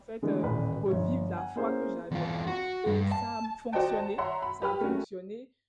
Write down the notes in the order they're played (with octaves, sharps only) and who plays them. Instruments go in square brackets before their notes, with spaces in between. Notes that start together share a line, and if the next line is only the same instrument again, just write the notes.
[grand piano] D3 E3 G#3 A3 B3 D4
D#1 A1 B4
G1 F3 C#5
F#5 G#5
A#3 B3 C#4 E4 G#4 C5
[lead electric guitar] E2 F4
F#4
G2
A5
[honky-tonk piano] F#4 C5 D5 D#5 G5 A5
A5
C#5 E5 F#5 A#5 C6
B5
G4 B4 B5 F6
A3 A#3 C#4 F#4